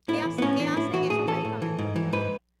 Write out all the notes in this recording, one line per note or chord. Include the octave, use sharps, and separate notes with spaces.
A2 E4
E3
B3
A2 C#4
E3 D4
A2 E4
E3 F#4
A2 G#4
E3 A4
A2
E3
G#2
E3
G#2 B4